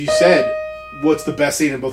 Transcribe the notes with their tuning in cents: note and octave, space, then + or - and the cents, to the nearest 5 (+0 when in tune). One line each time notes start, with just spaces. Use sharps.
D#5 -5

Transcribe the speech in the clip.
you said what's the best scene in both